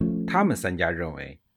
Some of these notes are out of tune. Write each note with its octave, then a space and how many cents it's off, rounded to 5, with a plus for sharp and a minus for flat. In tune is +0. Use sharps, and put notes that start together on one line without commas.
F3 +0 A3 +0 C#4 +0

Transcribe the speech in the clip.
他们三家认为，